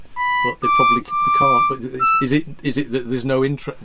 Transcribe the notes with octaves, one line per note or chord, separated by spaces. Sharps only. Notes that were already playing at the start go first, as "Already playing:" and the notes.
B5
D6
D6
E6